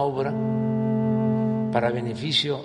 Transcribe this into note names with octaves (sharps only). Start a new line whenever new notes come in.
C3 A3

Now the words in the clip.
obra para beneficio